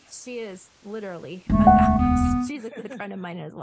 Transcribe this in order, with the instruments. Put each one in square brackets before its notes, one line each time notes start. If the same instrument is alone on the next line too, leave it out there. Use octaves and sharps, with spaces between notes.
[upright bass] E1 D2 [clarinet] A3
[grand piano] F#5
[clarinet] B3